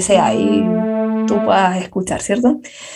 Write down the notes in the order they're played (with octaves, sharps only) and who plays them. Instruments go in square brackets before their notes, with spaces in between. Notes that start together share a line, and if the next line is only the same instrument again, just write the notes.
[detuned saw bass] A3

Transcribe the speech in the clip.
sea, y tú puedas escuchar, ¿cierto?